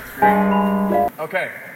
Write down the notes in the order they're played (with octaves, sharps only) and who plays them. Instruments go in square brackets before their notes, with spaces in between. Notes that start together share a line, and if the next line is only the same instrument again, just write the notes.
[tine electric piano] G2 G#3 [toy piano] G#5
[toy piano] B5
F4 D5 F5